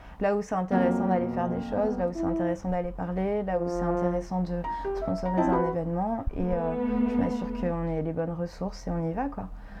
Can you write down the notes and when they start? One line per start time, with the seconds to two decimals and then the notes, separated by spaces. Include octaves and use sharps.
0.72 F2 F#3 A#3
1.17 B2
1.71 B3
2.16 E4
3.52 F3
4.64 A#5
4.85 G4
5.02 E5
5.26 A#5
5.37 C4 E4 D#5 A5
5.52 F#4 B4 B5
6.40 A3 B3